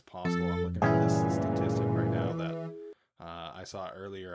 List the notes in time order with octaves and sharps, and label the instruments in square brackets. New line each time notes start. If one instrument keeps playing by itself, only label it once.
[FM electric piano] F2 [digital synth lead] A4
[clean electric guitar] D2 G2 C#4 [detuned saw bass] A#2 [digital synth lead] E3 [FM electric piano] E4 G#4